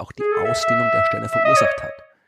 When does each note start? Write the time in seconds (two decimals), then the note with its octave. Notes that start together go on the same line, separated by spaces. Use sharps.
0.19 G#4
0.32 A4
0.45 E5
0.62 E5
1.32 E5
1.45 D#5
1.57 C#5